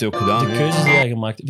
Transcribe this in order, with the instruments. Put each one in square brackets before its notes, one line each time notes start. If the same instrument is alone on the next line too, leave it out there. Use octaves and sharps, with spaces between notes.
[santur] F3 D6 D#6 [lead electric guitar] D5
[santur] G5
[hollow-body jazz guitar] A#2 F3
[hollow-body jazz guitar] F2 E3 D5 [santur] G#4 C6 [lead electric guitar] A#4 [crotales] C7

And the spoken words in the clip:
hij ook gedaan. de keuzes die hij gemaakt heeft.